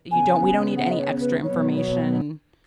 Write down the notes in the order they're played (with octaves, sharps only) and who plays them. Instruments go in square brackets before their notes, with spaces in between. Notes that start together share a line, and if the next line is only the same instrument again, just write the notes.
[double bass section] C#3 B3 [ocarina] G#5
[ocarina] F#5
D#5
C#5
B4
[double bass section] B2 F#3 B3 [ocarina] C#5
[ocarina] C#5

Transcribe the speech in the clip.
You don't. We don't need any extra information.